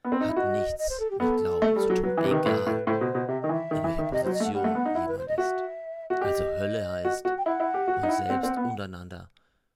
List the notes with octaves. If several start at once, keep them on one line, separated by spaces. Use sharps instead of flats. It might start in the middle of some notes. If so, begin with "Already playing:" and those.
B3
C4
D#4
E4
F#4 D#5
D#5
C5
A4
G4
B3 A4
A3
G3
F#3
F#3 B4
E3
C3
D#3
A2
A2
A2 C5
B2
B2
C3 E5
D#3 D#5
E3
E5
D#3
E3
D#3
C3 D#5
F#3 C5
D#5
A3
F#5
G3 F#5
A3
B3
D#4
E4
B4
C5
D#5
F#4 E5
F#4 E5
G4 D#5
F#4
F#4
G5
E4 F#5
E4
G4
F#4
D#4
E4
C4
C4
B3